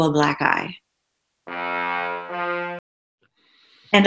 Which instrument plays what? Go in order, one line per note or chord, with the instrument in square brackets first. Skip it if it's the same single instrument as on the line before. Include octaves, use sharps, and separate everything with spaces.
[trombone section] F2
F3